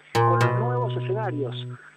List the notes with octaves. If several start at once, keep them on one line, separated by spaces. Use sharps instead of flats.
A#2
B2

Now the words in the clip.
con los nuevos escenarios,